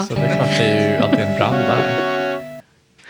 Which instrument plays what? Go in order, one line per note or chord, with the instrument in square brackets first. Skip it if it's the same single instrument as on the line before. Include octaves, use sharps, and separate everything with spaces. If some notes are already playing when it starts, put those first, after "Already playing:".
[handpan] D3 [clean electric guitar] G3 [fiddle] C#4 E5
[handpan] B3 F5 [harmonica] C#4 F#4 [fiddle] E5